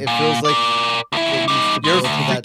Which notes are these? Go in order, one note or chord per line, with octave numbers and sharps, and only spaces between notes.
A#2
A#4 D5
D2 E4
G3 D#4
G#3 B3
D2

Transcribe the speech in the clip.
it feels like it, it needs to You're build to that.